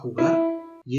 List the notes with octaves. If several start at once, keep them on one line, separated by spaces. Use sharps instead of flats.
E4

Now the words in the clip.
jugar y